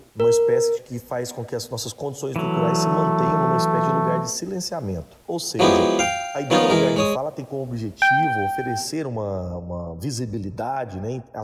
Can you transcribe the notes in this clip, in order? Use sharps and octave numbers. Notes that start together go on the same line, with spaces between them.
A#4
E3 F#3 A3
F3 F#3 G#3 B3 E4 G4
F5 G5
D#3 F3 B3 C#4 D#4 F4
E3 G#3 A#4
G#3 C#5 D#6
G5